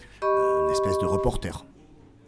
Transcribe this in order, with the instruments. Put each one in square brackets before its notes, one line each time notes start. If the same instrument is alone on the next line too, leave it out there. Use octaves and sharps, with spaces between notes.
[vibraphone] G4 D#5 B5 C#6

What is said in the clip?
Euh, une espèce de reporter.